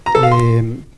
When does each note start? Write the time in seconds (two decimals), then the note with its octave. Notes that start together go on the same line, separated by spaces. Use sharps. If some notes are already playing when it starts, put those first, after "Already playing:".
0.06 A#5
0.15 A4
0.23 F5
0.32 C6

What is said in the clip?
Em,